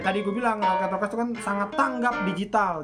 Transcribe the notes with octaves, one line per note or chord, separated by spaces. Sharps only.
C5 C#5
B4 C#5 D5 E5 F#5 A#5
E3 G#3 A3
D#4
D#3 F#3 C#4 D4 A#4 C5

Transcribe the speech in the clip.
tadi gue bilang Rocket Rockers itu kan sangat tanggap digital